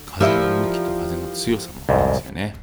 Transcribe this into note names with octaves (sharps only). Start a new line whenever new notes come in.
F3 E4 G4 A#4 D5
C2 F2 G#2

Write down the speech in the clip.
風の向きと風の強さも分かりますよね。